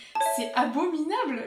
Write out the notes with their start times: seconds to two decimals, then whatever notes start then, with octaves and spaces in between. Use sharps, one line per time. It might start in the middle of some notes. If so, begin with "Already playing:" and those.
0.15 A5
0.21 C#5
0.26 E5